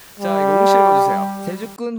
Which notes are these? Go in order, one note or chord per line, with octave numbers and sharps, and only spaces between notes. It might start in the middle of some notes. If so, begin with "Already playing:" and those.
G3